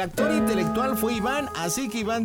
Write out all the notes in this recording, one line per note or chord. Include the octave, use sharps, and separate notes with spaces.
A3 G#4 B4 D#5